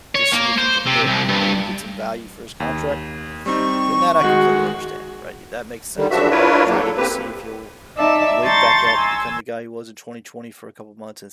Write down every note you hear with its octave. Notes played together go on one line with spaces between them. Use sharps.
C#5
A#3
C5
C3
C2
G2
D#2
G3 C4 D#4 C#6
D#3 G#3 F#4
D3 D#3 G3
F#2 C#3 F3 D4 F#4 E5
D4 E4 F4 A#4 B4 C#5
E2 F#3 A#3 D4
A4
A#3 C4 G4 B4
D#4 D5 E5 A5
A5 A#5 C6 C#6 G6 A6
G#5 E6